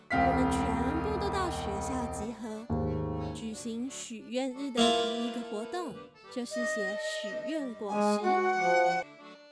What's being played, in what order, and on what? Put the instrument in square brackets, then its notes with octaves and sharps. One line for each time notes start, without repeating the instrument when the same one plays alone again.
[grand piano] E1 C#2 C4 F5 B6
[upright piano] D#2 G#2
[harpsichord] A#3 E4 F4
[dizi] D#5
[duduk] G#3 [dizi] G#5
[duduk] F#4 [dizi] F#5
[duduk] F3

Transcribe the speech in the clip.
我们全部都到学校集合，举行许愿日的第一个活动，就是写许愿果实。